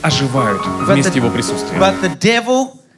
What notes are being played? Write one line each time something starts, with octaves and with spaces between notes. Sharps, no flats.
C#2
G#3 C#6
D#6
C#6
F#2
D#6
F3
F#2
G#3
F#2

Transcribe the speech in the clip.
оживают But вместе the- Его присутствия. But the devil